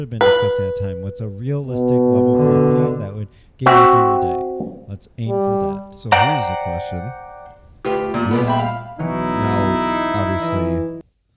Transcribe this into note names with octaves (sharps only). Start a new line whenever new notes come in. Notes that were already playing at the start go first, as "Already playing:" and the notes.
B4
B2
D3
C4 F#4 E5
G3
C5 D5 F#5 G5 A#5
D2 F4 G4 B4
A#2 G3
A#2 G3 G#3 B3
E5 G5 B5
F5
B1 E3 F#3 D#4 E4 C#7
E3 D#5